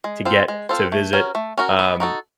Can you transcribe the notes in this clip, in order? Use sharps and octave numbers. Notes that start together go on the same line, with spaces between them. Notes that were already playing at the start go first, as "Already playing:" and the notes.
G#3
C4 F4 A4 C5
G#3
C4 F4 A4 C5
A3
C#4 F#4 A#4
A3
C#4 F#4 A#4
B3
D#4 F#4 A4